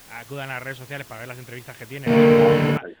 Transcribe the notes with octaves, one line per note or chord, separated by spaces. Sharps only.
D#2 D3 A#3